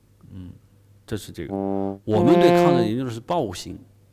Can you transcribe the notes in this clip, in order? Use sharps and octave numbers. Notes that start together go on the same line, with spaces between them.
G2
F3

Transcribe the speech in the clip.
嗯，这是这个。我们对抗战研究的是暴行。